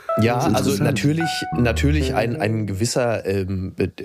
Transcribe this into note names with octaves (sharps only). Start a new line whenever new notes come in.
E5
C3
G2
F#5
D#2
C3
D#3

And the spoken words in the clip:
Ja, Ist also natürlich, natürlich ein, ein gewisser, ähm,